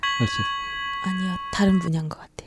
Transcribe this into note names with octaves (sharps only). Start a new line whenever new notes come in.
C#6 G#6 B6 F#7